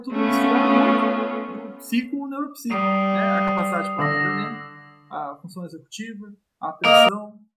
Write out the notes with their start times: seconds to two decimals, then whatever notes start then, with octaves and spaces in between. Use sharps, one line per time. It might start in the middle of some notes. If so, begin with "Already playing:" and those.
0.12 A3 B3 C#4 F4
2.70 G3 D#6 C7 F7
3.99 D3 D6 E6 A#6
6.85 A#3 A#4 D#5 D#6